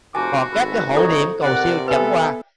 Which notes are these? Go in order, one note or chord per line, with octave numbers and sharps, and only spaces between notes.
F1 A#3 F#4 C5 G#5 A5 D6
G#1 A4 B4
D#4 E4 A4 C5 C#5
C3 A#4 D5 F#5
B3 A4 B4 E5 G#5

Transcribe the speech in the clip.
Còn các cái hộ niệm cầu siêu chẳng qua